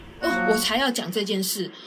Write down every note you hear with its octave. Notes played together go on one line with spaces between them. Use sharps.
F3 F#3 A#3 F#4